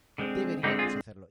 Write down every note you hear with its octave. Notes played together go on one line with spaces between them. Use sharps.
D3 G#3 C4
D3 G#3 C4 D#4 G4
F4 G#4